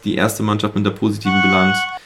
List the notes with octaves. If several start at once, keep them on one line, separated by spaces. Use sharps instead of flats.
F#5 C#6 F#6